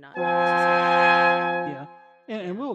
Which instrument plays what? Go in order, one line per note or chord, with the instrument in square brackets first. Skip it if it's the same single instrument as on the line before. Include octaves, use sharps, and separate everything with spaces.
[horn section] F3 C4 G#5